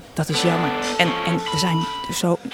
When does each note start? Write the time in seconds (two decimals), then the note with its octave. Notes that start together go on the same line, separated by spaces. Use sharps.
0.35 B3 D4 A4
1.06 F3 C#4
1.48 B5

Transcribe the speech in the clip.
dat is jammer. En, en er, zijn zo,